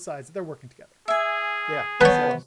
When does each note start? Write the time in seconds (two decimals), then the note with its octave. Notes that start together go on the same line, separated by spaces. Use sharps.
1.08 G#4 E5 G#5
2.01 B3 B4 C#5 G5 A5